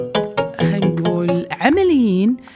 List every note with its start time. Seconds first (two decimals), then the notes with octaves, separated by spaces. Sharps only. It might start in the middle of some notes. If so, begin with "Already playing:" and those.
Already playing: B2
0.15 G#3 B4
0.38 C#4 A#4
0.60 E2
0.82 E2
1.05 G#3
1.29 C#4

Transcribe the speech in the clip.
خلينا نقول عمليين